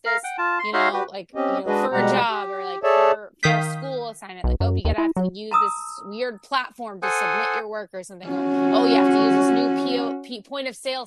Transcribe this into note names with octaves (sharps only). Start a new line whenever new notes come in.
A#4 F5
F#5 G5
F4 A5
C6
D#4 F#4 C#5 E5 F5 C6
F#4 G4 B4
C4 C#4 G4 D#5
G#3 D4 F#4 G#4 B4 D#5
B2 G3 G#3 G4 F#5 A#5
G4
G#4 A4 C#5 D5 E5 A5
D#3 F5 D#6 G6 B6
B1
F#2
D#2
E4
F#3
A5 A#5 D#6 E6
A4 C5 F#5 G#5 D#6
C#4 F#4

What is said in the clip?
this," you know, like you know, for a job or like for for a school assignment? Like, oh, you gotta have to use this weird platform to submit your work or something, or oh, you have to use this new PO, point of sale